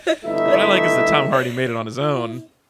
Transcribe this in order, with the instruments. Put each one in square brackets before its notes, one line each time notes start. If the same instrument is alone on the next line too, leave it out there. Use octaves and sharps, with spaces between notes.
[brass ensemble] G1 A3 D#4 E4 E5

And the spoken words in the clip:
what I like is that Tom Hardy made it on his own.